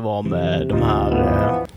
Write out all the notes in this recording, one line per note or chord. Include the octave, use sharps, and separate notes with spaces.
C3 E3
D2 G#2 D3 D#4 F4
E3 F3 B3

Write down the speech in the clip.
var med de här, eh,